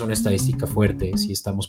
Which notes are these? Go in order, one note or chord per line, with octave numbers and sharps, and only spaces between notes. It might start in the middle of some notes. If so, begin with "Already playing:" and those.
A#3
C3
C#3
G#2
C#2
E3
G#3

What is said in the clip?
una estadística fuerte si estamos